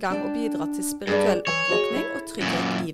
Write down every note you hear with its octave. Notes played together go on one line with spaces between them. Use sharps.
D4 D5 G5
G2 G#4 D5
E3 C#5
F#4 G#4 D#5
E4 A4
F#2 A#2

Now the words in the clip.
gang å bidra til spirituell oppvåkning og trygghet i